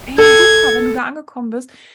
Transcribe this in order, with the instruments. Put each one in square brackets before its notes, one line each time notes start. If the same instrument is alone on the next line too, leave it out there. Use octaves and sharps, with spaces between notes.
[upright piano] A4 [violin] G#6